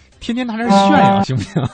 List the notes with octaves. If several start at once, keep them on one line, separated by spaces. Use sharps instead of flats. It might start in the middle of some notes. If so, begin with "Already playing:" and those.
G3